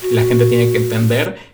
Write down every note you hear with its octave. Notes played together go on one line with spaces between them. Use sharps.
F#4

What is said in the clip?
y la gente tiene que entender